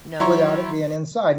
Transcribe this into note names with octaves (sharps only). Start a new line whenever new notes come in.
F#3 E4 C#5 A#5 C6 C#6